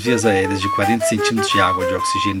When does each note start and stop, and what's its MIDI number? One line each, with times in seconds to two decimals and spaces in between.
0.05 0.19 70
0.23 0.41 79
0.43 0.60 69
0.61 0.78 85
0.83 0.94 79
1.00 1.11 76
1.17 1.29 68
1.37 1.48 67
1.50 1.78 85
1.80 1.96 72
1.99 2.28 84